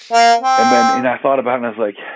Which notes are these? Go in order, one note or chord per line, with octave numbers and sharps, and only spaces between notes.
A#3
C4